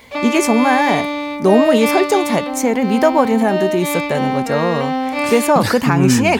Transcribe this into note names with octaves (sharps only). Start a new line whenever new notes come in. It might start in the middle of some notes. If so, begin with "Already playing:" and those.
D4
D#4
D4
D4
C4
C4
D#4
D4
C4
A#3
C4
D4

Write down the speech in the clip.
이게 정말 너무 이 설정 자체를 믿어버린 사람들도 있었다는 거죠. 그래서 그 당시에 음.